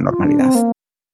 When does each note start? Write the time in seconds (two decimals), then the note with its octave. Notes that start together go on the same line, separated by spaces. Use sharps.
0.09 F4
0.24 D4
0.39 C4
0.55 A#3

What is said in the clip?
normalidad.